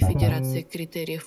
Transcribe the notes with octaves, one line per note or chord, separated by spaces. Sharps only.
F#2
G2
C#3
G#2
C3